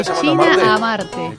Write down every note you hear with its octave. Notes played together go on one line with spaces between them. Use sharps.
D3 F#4
F#3 A3 C#4
F3 G#4
G#4
B3